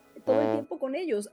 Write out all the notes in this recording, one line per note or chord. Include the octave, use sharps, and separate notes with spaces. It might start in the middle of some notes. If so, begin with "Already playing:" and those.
A2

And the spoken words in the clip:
todo el tiempo con ellos.